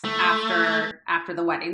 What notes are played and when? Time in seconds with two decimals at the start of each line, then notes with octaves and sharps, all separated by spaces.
0.05 A3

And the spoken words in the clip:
after, after the wedding.